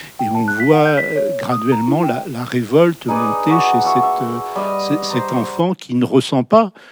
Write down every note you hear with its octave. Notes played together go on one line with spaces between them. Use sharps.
G5
A5
F#6
B6
F#5
G6
B6
C#5
D#6
A#5
E4
G5
D#4 G#4 B4 D5
F#4
F4 F#4 E5
E5
G3 D#5
C5 A#5